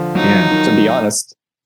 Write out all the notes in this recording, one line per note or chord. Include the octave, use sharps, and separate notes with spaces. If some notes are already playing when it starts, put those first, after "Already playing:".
Already playing: D3 F3
F#3 D#4
D#3